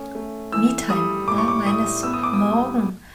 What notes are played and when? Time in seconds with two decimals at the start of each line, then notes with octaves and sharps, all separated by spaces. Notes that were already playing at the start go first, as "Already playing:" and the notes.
Already playing: A3 C#4
0.15 A3
0.52 E3 E6
0.90 G3 D#6
1.28 A2 D6
1.38 C#6
1.48 D6
1.66 A2 D#6
2.03 B3 E6
2.14 D#6
2.23 D6
2.33 D#6
2.41 G3